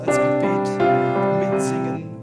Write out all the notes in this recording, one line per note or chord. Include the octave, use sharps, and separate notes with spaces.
C3 D4
G3
C3 F4
G3
C3